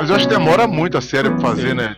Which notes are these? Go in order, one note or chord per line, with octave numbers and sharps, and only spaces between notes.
C#2 B2 C#4
A3
F#2 E3 B3